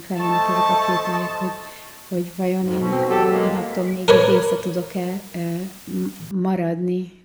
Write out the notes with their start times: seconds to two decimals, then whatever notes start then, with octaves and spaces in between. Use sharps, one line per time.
0.17 A3 C5 D#5 A5 C#6
2.62 F2 G#2
2.78 B2
2.92 C4
3.09 E2 F#3 G4 A4
3.31 G#3 A#3
4.08 A#4 B4 C#5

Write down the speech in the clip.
feljönnek ezek a kételyek, hogy, hogy vajon én, én attól még így része tudok-e maradni